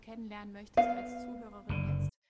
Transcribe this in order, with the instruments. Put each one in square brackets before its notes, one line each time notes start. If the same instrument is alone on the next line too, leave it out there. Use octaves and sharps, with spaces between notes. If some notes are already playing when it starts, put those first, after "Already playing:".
[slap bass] B3 [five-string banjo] F5
[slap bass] F#1 D3